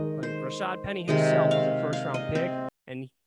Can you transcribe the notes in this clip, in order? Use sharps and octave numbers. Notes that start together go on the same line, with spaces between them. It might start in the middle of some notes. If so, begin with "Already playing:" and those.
Already playing: D#3 G#3 D#5
C5
C3 D#3 G#3 D#5
F5
F5
D#5
C4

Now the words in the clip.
Like Rashaad Penny himself was a first round pick, and